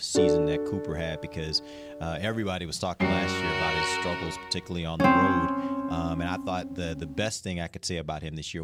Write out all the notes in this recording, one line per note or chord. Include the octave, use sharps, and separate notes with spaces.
D4 F#4 A4
F#2 G3 F#4 A#4 C7
C4 C#4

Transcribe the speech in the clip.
season that Cooper had because uh, everybody was talking last year about his struggles, particularly on the road. Um, and I thought the the best thing I could say about him this year